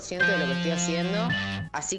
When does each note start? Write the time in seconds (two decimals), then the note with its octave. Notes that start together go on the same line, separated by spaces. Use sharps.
0.21 F3 C5 G6
1.30 E2 G2 A6 F#7